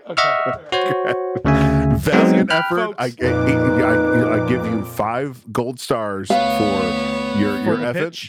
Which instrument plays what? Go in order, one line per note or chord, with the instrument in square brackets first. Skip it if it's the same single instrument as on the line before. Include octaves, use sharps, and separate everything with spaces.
[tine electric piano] D#5 E5 F#5 C#6 E6 F6
F#4 C5 C#5
D2 C#3 E5 G#5
F#3 G#3 B3 C4 D#4
G5 B5 F6 F#6
[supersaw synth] F2 A#2 D6 [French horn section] D#4 [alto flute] B4
[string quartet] D2 C#5 [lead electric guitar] B3 [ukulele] F5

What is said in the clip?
Okay. Right. Valiant Listen, effort. I, I, I, I give you five gold stars for your your effort, pitch?